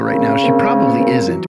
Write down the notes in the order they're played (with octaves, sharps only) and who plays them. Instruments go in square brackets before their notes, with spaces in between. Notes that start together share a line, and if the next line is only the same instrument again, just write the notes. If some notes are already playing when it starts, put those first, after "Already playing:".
Already playing: [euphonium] C#3
[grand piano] A#3 C4
A#3 C4
C#4
C4
B3
A#3 C4
E3 F#3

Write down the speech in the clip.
right now. She probably isn't,